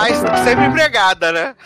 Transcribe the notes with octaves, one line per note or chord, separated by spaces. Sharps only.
E2 D4 D5
E2 E5
F#4 F#5
E2
C3 G4 G5